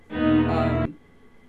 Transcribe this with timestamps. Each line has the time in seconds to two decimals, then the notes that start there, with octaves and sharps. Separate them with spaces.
0.13 E2 B2 A#3 B3 D#4
0.55 E4